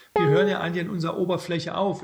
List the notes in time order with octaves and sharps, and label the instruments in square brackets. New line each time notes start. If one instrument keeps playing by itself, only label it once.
[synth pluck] G#4